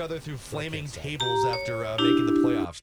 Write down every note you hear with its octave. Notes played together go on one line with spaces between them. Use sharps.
G4 A#5
C#5
D4 E4 G4